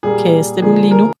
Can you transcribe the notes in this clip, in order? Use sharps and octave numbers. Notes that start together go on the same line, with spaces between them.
A#2 G3 A#3 G#4
D3 F3 A#3 G#4
A#4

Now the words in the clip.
kan stemme lige nu.